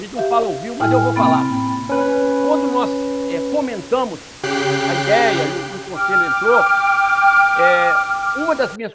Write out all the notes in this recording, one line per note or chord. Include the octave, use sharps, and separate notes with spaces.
G4 E5 F5
A2 E4 G5 G#5 F6
C3 A#3 C4 G5 B5 A6
C#4 B4
C#3 G4 G5 F#6 C7
G5 D6 F6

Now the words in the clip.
gente não fala ao vivo, mas eu vou falar. Quando nós é, fomentamos a ideia e o, e o conselho entrou, é, uma das minhas